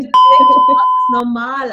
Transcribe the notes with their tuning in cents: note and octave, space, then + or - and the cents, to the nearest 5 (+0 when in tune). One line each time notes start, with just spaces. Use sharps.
B5 +45